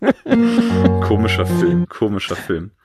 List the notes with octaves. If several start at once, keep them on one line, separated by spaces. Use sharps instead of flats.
A#3
F#2
F3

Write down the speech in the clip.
komischer Film, komischer Film.